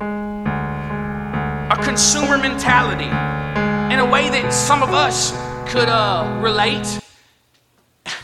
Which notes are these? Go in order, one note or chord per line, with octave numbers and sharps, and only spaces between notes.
G#3
D2
G#3
D2
G#3
C#4
D2
D2
G#3
B3
B2
F#4
B2
B2
G#3
G#3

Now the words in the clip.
A consumer mentality in a way that some of us could uh, relate.